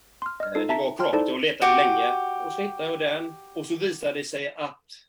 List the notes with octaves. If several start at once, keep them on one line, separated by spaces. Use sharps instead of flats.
C6 F6
D#5 F6
D#4 F4 A4 C7
E5 A5 A#5 B6
F4 G5 C6 F6
D#4 E4 A4 C5 D5 A5
F#4 G4 D6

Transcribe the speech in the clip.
Eh, Det var kravet. Jag letade länge. Och så hittade jag den. Och så visade det sig att